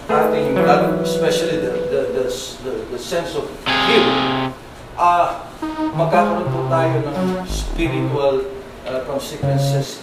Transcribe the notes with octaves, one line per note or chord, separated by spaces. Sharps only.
A3 G#4 B4
E3 F#3
C3 G#4
D#4
D#3
G#3
C3
F#3
G#1
D1
C3
C#3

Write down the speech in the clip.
ating, lalo, especially the, the, the, the, the sense of hearing, ah magkakaroon po tayo ng spiritual uh, consequences